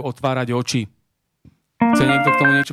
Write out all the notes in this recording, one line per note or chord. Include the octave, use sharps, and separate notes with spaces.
A#3
D4
F5
C5
G6